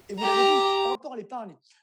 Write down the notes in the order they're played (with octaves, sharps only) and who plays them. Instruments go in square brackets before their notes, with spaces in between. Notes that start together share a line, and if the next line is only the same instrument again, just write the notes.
[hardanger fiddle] G4 A#5